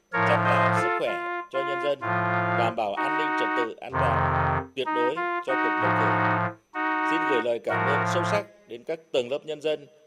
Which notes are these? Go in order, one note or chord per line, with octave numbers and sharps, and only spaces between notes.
A2 F3 A#4 C#5
C5 D#5
F4 A4
F4
F4
A2 F3 F4
D#4 F#4
F2 C3 D#3
D#4
F4
D#4 F#4
A2 F3
D#4 F#4
A2 F3 F#4 A#4